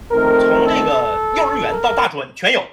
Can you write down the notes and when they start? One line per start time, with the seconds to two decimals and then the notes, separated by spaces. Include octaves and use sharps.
0.11 F2 D#3 A3 C4 A#4
0.65 A4
1.72 A#4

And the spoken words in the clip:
从这个幼儿园到大专全有。